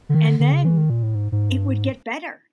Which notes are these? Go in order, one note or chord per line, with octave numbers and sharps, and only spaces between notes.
D3
D#3
D3
D3
C#3
E3
D#3
A#2
A2
G#2
G#2
G2
G#2